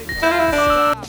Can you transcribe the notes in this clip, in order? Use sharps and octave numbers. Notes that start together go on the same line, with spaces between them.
A#6
E4 G6
F4
E4
D4
D6
E6